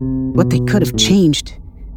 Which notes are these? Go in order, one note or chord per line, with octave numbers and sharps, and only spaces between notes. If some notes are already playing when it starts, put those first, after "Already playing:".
Already playing: C3
B2
A2